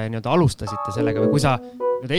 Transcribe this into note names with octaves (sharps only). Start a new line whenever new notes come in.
D5 G#5 A5 C#6 D#6 E6
D4 A4 C#5
A3 D#4 G4 A4 B4 C#5
B3
F#4 B4 B5